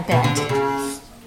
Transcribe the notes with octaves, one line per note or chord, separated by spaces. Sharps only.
B2
D3
D3
C#3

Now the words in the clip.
bet.